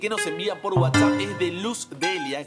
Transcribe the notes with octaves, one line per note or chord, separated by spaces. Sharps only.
G#4
C3
G#2 D4 C5 B5 F6 A6
G#5 G6 D7